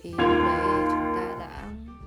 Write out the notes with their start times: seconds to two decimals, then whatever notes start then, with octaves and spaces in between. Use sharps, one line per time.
0.18 D#2 F4 G#6 F7